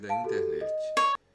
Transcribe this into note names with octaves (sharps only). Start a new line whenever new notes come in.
F5 A5 D7
F#4 G4 A4
D#5
C#5